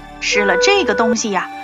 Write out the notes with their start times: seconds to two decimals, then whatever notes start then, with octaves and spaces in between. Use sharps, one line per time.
0.32 B4
0.82 B4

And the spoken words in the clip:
吃了这个东西呀，